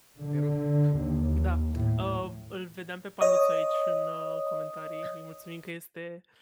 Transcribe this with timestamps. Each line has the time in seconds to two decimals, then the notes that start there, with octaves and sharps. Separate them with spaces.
0.20 D3
0.98 D#2
1.73 A2
3.21 C#5 D#5 D#6